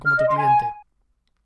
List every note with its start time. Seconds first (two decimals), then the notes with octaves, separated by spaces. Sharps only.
0.04 F6
0.16 D#5
0.27 C6
0.38 G#5